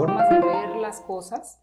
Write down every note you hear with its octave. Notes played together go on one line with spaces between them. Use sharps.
G4
F5
F4
C5
A#5